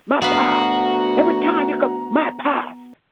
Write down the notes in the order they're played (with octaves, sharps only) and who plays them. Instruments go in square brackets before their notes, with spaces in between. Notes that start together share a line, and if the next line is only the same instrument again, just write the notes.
[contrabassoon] D2 [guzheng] B3 F5 B5 [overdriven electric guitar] F#4 [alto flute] A#5